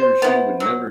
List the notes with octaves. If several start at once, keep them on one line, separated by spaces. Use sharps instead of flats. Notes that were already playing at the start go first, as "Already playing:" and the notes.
Already playing: C5
B3 E4
F#3